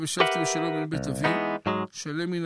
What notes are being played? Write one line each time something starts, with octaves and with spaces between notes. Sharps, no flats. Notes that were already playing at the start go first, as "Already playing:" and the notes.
G4 A#4 B4 E5 F#5
C2
E3 F#3 G#3 B3 D#4
G#2 F#3 G#3